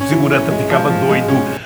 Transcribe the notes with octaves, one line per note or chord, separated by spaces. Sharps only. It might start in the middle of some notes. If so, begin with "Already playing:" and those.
Already playing: C#4
E3
C#4
G#3
F3
F3
G#3
C#4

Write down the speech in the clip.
O segurança ficava doido,